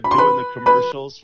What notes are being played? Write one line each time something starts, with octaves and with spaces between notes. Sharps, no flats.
B5
C6
B4 B5
B4 B5